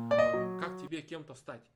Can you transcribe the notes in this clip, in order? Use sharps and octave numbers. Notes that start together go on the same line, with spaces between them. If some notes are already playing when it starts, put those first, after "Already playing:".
Already playing: A#2
D5
D#5
F#3